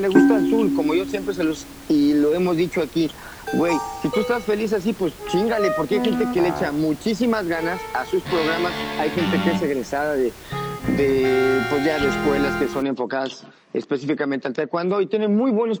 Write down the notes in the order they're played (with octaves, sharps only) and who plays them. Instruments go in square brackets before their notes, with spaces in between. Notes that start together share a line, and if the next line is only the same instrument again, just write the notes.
[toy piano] C#4 F4
[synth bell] A4 G5 G6
G5 G#5 A#5 D6
B4 D#6 C#7
[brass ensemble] G#4
D#5
B3
D2
[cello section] A4 A#4
[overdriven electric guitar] D2 A3 [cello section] D3 C#5 F5
[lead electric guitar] G2 [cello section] F#3
[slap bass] C#3 F3 [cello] G#4
[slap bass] A#1 B2 D3 [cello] C4
[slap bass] A#2 [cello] F#4 [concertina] F5 G5 F6
[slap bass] E1 [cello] G#3 F4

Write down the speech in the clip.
le gusta el azul, como yo siempre se los, y lo hemos dicho aquí, güey, si tú estás feliz así, pues chingale, porque hay gente que le echa muchísimas ganas a sus programas, hay gente que es egresada de, de, pues ya de escuelas que son enfocadas específicamente al taekwondo y tienen muy buenos